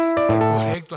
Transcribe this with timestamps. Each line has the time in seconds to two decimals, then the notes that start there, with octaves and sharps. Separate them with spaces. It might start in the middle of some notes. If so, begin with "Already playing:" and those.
Already playing: E4
0.17 D5
0.29 A2
0.41 A4